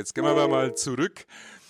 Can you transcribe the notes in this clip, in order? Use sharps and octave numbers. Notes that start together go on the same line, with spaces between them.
E4
E5
G#4
A#4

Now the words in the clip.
Jetzt gehen wir aber mal zurück